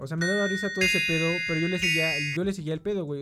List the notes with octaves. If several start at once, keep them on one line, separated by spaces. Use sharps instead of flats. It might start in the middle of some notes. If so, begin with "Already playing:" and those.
F#6 A#6
G#6 C7 D#7 F7
B6 C#7 D#7 F7